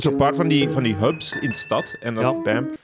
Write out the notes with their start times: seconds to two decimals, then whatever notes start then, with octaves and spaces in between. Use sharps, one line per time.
0.06 C#3
0.61 D#3
1.11 D#7
1.32 A6
1.51 E7
1.78 A6
2.20 E4
2.52 D#4